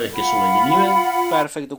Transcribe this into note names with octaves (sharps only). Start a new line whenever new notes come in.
F4 F#5 B5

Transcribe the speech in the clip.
vez que sube de nivel. Perfecto.